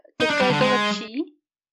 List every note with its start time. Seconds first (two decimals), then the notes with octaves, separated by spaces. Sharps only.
0.20 D#4
0.30 D4
0.40 G3
0.50 D3
0.60 G#3